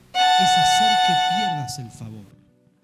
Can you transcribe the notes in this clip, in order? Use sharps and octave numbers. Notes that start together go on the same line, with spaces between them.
F#5 A5